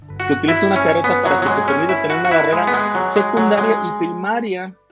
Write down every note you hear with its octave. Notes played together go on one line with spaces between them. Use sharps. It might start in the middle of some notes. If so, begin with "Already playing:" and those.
F#4
E4
C#4
B3
F#3
F#3
G#3
C#4
E4
F#4
F#4
E4
G#3
B3
G#3
F#3
G#3
F#3
G#3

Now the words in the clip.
que utilices una careta para que te permita tener una barrera secundaria y primaria